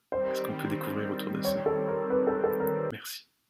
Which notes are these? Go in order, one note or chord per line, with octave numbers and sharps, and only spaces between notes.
D#3 G3 C4 C5
C#5
A4
A#4
B4
A4
A4
A#4